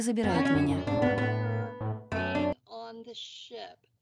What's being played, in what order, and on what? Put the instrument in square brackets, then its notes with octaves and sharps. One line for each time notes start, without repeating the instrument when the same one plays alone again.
[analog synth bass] F#2 [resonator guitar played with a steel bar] B3
[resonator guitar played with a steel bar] C#4
C#4
[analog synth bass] F#2
F#2
[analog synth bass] G#2 [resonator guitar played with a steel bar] D4
[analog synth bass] A2
[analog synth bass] G#2 [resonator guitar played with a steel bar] B3
[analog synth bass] A2 [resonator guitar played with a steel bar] B3
[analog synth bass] A2
[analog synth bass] F#2 [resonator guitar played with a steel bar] A3
[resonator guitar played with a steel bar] D4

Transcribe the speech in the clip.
забирает меня.